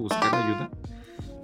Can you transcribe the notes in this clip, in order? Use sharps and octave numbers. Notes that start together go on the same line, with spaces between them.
A3
G4
F4